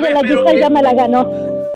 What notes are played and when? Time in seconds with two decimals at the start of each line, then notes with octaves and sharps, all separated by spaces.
0.20 G2 G3 D4 C5
0.66 A#2 A#3 D4 D5
1.14 F2 C3 G3 D4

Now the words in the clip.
de la pero, Giselle eh, ya me la ganó.